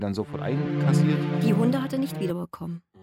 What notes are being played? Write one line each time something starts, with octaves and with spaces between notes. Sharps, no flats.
D3
D3 F3
D#3